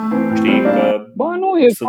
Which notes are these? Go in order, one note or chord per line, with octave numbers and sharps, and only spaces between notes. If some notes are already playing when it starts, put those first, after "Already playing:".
Already playing: A3
E3 C4
A2
G3 C4
A#3 D4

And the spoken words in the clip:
Știi? Că Ba nu, e sunt...